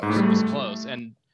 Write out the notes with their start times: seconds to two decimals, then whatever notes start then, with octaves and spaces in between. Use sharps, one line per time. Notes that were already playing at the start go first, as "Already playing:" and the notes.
0.03 G#2
0.09 A2
0.16 G3
0.23 A3